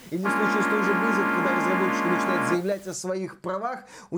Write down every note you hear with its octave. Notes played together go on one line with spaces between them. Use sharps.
G#3 A#3 C#4 D4 F4